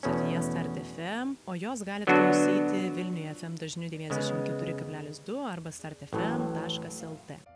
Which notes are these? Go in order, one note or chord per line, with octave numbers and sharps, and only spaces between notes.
E2 B2 A3 C#4
D3 F#3 B3 D4 F#4
C#3 G#3 B3
A1 A2 F#3